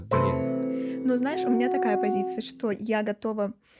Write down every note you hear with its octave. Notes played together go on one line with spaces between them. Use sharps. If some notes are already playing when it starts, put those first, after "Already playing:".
C3 E3 F#3 A3 B4 C5
F#4